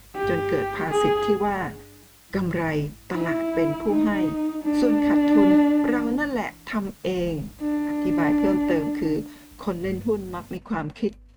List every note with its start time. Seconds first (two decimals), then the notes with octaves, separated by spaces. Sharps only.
0.16 G4
0.90 G#4
3.13 E4
3.88 D#4
4.63 D4
7.61 D4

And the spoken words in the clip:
จนเกิดภาษิตที่ว่ากำไรตลาดเป็นผู้ให้ส่วนขาดทุนเรานั่นแหละทำเองอธิบายเพิ่มเติมคือคนเล่นหุ้นมักมีความคิด